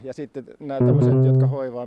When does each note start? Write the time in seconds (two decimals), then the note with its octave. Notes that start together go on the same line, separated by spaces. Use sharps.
0.80 B2
0.91 D3
1.01 B2
1.12 C3